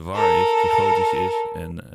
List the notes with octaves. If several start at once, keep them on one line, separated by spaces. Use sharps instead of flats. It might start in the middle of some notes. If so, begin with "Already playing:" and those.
A4 A#4